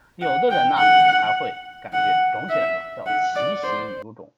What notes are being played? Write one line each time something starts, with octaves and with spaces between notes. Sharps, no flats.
F#5
G5
F#5
F#5
E5
F#5
D5
C5